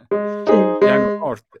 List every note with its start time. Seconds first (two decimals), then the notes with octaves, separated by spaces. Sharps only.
0.11 G#3
0.47 D#4 G#4 C5
0.82 G#3